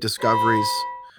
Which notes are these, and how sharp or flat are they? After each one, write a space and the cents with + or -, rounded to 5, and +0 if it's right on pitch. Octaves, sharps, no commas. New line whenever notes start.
C5 +0 B5 -20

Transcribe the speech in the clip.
discoveries